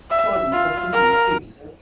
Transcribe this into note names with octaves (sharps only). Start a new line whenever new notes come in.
E5
F4
A#4